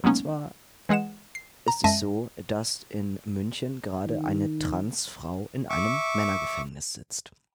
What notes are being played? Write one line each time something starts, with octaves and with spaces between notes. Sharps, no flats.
F#3 G#3 A#3 B3 C#4 D#4
E3 G#3 G#4 F#5 E7
C7
A#5
F#2 G#3 E5 A5 A#6 D#7
D#3
E5 C#6 D6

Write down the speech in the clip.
Und zwar ist es so, dass in München gerade eine Transfrau in einem Männergefängnis sitzt.